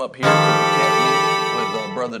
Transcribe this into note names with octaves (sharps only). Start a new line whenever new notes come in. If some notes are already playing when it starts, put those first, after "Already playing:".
D#3 F3 G#3 G4 A4 B5